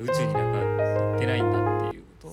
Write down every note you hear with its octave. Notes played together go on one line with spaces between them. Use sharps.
D#3 C5
A#2 G#4
G#2 A#4
D#5
C5
A#4
F4
F4
G#4